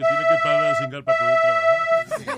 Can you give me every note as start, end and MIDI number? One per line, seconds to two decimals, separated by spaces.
0.03 0.84 76
1.08 2.02 76